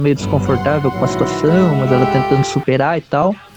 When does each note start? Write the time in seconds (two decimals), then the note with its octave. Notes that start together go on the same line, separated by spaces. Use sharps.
0.17 G1 F2 F#3 B3
0.46 F#5 C6
0.93 A#1 G#2 D#3 E3 F#3
1.46 C2 G2 G#3 E5 F#5 B5
1.86 F4 G4 A4